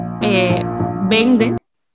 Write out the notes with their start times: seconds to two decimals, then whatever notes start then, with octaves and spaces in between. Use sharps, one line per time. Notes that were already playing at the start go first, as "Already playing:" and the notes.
Already playing: A#1
0.21 A#2
0.50 A#1
0.80 A#1
1.09 G#3
1.39 A#2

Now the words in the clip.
eh, vende